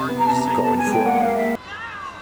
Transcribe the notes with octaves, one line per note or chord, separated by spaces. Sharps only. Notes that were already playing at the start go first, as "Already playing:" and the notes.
Already playing: C3
B3
A#5
A5
C3 A#5
B3 A#5
B3 A5
G#5
G#3 G5
A#3 F#5
F5
A#3
E5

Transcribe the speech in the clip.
Encore une fois,